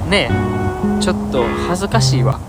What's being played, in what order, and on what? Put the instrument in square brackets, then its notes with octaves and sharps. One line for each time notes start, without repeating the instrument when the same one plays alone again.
[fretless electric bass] G2 A#2 [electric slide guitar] F#4
[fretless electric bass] G#3
[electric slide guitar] F4 G#4
C3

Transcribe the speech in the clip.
う、ねえ、ちょっと恥ずかしいわ。